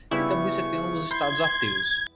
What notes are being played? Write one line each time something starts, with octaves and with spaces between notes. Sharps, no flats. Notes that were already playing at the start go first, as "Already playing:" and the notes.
C#3 G3 B3 E4 C#6
B5 C6 G6 G#6 C7